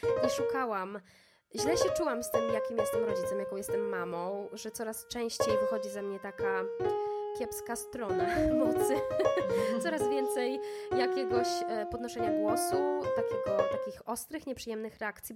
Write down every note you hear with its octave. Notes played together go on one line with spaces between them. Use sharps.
A#4
C5
D#5
C#5
A#4
G#4
A#4
C5
C#5
D#5
C#5
C5
C#5
A#4
C5
C5
A#4
C#5
C5
A#4
F#4
G#4
F#4
F4
D#4
D#4
F#4
F#4
G#4
C5
D#5
C#5
C5
A#4
C5
G#4
F#4
F#4
F4
F4
D#4
F4
F#4
C5
A#4
C5
D#5
C#5
C5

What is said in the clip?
i szukałam. Źle się czułam z tym, jakim jestem rodzicem, jaką jestem mamą, że coraz częściej wychodzi ze mnie taka kiepska strona mocy. Coraz więcej jakiegoś e, podnoszenia głosu, takiego, takich ostrych, nieprzyjemnych reakcji.